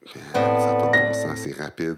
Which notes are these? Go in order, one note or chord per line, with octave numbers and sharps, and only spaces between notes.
A2 B3 C4 D5
A#6